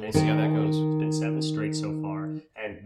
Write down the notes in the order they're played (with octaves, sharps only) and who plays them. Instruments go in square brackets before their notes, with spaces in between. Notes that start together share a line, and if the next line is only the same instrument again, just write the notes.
[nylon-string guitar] D#3 A#4